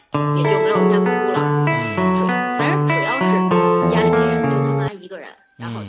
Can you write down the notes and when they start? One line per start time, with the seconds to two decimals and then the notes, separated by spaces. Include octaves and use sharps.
0.14 D3
0.45 E4 A4
0.75 F#3 G#4
1.06 B3 A4
1.36 D3 A4
1.67 E4
1.97 F#3
2.29 B3
2.59 D3
2.90 E4
3.21 F#3
3.51 F3 A4
3.82 E2
3.98 A4
4.13 A#3
4.44 C#3